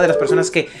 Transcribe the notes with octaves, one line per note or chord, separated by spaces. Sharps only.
B4
D5
A4
G#4
F#4